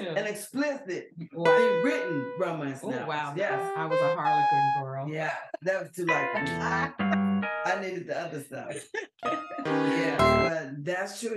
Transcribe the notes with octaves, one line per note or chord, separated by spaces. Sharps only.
B4
G4
C5
G#5
F4 B4
E2 A4
G2 F#3 G3 F5
A#4 D#5 G#5
F5 D#6
D#3 C#4 G4 B4
D#1 G4 E5 C6 C7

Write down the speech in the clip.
And explicit, Wow. written romance Oh novels. wow. Yes. I was a Harlequin girl. Yeah, that was too light for me. I needed the other stuff. yes, but that's true.